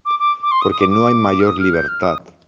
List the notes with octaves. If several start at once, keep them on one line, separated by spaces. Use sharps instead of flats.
D6
D6
D6
C6
D#6
D#6
D6
D6
F6
D#6
F6
G6
F6
D#6